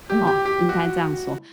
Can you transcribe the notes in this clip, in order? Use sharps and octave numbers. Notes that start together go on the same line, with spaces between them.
G4
G4
G4
F#4